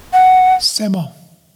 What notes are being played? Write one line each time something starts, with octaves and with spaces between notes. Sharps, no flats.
F#5